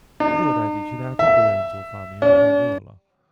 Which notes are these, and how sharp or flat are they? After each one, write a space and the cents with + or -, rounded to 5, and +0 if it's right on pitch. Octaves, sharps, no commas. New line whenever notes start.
D#4 -45
E5 +15
D4 -45